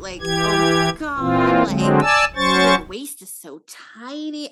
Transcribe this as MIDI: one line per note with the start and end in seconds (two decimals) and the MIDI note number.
0.21 0.89 52
0.21 0.89 67
0.21 0.89 92
1.18 1.63 46
1.18 1.63 52
1.18 1.63 60
1.18 1.63 65
1.65 2.00 50
1.65 2.00 54
1.65 2.00 56
1.65 2.00 60
2.01 2.25 74
2.01 2.25 80
2.01 2.25 81
2.01 2.25 88
2.36 2.75 54
2.36 2.75 61
2.36 2.75 72
2.36 2.75 85
2.36 2.75 93